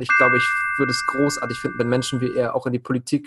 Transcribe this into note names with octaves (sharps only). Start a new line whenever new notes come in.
D6 F#6 G6 C7 E7